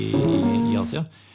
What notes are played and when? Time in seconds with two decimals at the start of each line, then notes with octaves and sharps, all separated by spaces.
0.14 C#3
0.23 E3
0.33 C#4
0.42 A#3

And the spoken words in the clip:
i, i Asia,